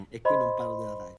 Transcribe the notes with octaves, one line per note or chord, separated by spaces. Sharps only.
C5 D#5 B5 C6